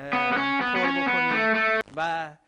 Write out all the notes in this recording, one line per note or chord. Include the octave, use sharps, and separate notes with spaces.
B3
B3
C#4
B3
B3
C#4
B3
A3
A3